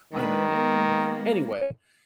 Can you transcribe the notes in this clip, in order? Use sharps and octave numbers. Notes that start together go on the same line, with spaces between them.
D#3 G#3 D4 B4
G#3 A#3 B3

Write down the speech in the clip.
I'm an idiot. Anyway